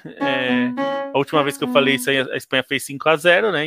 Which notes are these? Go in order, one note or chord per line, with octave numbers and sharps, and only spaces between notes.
C#4
B3
C#4
C#4
B3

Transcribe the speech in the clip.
É, a última vez que eu falei isso a Espanha fez 5 a 0 né?